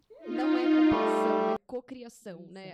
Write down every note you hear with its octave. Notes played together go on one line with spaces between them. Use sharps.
D#4 F4
G3 A3